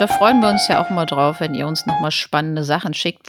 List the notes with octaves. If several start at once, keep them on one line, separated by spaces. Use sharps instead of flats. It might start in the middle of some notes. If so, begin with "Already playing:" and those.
Already playing: F5
G5
G#5
F5
F#5
F5
G#5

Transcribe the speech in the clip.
Da freuen wir uns ja auch immer drauf, wenn ihr uns nochmal spannende Sachen schickt,